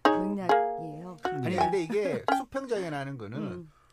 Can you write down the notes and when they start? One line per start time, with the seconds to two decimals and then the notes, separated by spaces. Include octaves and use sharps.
0.05 D#4 G#4 C#5
0.49 A#3 G#4
1.25 F#4
1.58 G5 G#5
2.28 C#4 G5